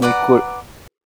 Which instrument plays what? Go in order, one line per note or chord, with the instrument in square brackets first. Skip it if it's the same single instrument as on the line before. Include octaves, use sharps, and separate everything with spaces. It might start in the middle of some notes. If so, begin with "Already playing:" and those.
[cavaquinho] B4 D5 F#5 A#5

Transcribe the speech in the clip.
muy cool.